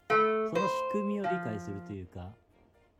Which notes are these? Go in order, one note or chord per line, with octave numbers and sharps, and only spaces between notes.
A3
C5
F3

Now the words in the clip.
その仕組みを理解するというか